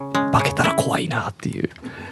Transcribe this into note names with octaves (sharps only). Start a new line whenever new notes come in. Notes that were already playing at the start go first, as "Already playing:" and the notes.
Already playing: C#3
G#3 C#4
C#3
E4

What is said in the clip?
化けたら怖いなっていう。